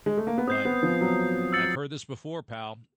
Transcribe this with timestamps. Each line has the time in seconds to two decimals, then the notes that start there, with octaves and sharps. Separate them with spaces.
0.06 G#3
0.17 A3
0.27 A#3
0.38 B3
0.47 C4 D#6 G6 C7
0.65 B3
0.83 F3
1.01 F#3
1.53 E6 A6 C#7 F#7